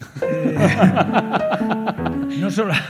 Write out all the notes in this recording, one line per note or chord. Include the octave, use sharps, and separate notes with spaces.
C5
G#1
G#1
A3
D#5
A3
E2
C#4